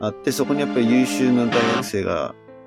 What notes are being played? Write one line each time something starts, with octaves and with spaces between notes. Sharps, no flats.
G#3 D4 F5
C3 F#3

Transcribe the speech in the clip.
あって、そこにやっぱり優秀な大学生が